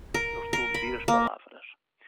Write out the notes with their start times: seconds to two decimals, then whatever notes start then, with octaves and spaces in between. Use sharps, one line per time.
0.14 A#4
0.53 A#4
0.74 B5
1.08 A#3